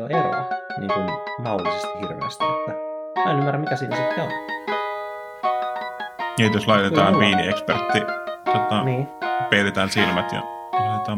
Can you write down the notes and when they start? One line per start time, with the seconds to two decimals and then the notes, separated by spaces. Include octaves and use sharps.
0.13 F#4 G#5
0.17 C#5
0.32 F5
0.51 F#5
0.70 F#5
0.89 G#4 D#5 C#6
1.08 B5
1.27 B5
1.45 D#6
1.59 D#6
1.65 G#4 D#5 C#6
1.84 D#6
2.03 D#6
2.21 C#6
2.40 D#4 A#4 D#5 C#6
3.16 F#4 C#5 A#5
3.41 F5
3.67 F#5
3.91 D#4 G#4 B4 D#5 F#5
4.11 G#5
4.30 A#5
4.49 A#5
4.67 G#4 B4 D#5 B5
5.43 F#4 B4 D#5 C#6
5.62 D#6
5.76 A#5
5.81 B5
6.00 G#5
6.19 F4 A#4 D#5 A#5
6.45 B5
6.69 C#6
6.94 D#4 F#4 C#5 C#6
7.13 C#6
7.32 F#5
7.51 D#5
7.70 F4 A#4 D#5 F5
7.89 F#5
8.08 F5
8.27 D#5
8.46 D#4 F#4 A#4 F5
9.22 F4 A#4 D#5 F#5
9.97 F4 A#4 D#5 G#5
10.73 F#4 C#5